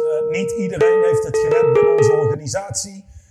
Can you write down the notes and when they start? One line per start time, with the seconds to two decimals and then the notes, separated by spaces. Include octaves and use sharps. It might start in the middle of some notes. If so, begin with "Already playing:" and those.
Already playing: A#4
0.81 A4
1.34 A4
1.51 A#4
1.75 G#4
1.98 A4